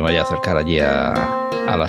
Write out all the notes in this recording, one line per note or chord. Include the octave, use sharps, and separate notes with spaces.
C4
A#3
C4
A#3